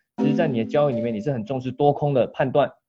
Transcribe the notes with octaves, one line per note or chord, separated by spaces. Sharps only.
A3 C4 G4 B4
D5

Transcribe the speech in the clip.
其实在你的交易里面你是很重视多空的判断，